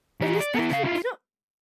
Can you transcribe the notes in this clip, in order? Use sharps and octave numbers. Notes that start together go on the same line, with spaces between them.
E3 G4
D5
B3 E4
C#3 F5
E4 F4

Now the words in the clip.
pues le estaban, era,